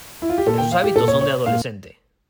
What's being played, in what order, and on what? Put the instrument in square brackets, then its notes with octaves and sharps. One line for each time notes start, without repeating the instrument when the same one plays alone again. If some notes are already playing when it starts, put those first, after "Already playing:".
[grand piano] E4
F4
G4
A#2 A4
G5
F5
G4
A#2 A4
C#5
C#5
A#2 F5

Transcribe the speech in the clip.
esos hábitos son de adolescente.